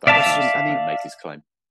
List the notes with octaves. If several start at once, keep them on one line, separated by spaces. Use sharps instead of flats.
D5 E5 F5 A5